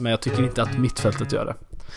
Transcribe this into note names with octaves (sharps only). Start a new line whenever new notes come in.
C#3
B2
C#3
C#3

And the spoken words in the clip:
Men jag tycker inte att mittfältet gör det.